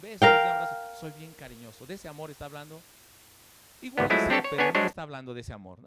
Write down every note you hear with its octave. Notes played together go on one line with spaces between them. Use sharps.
A#4 F5 G5
G#1 D2 B3
F3 F#3 G#3 A3 E4
C4 D4 G4 A4 C#5 A5
C#5
B3 D4 C#5 G#5
F#3 G#3 D4 C5 C#5